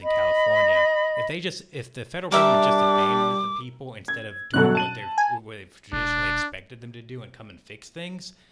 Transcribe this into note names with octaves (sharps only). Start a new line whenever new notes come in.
D#5 B5
G3 D4 A#4 E5 D6
G#6
G1 B2 F#3 A4 F#6
A5 D#7 F#7
G#5
E1 D4